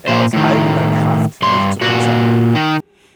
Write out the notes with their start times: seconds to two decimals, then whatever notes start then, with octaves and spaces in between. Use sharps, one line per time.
0.08 A#2 C5
0.33 A2 D#3
1.42 G2 C6
1.81 A#2 F#4
2.55 D#3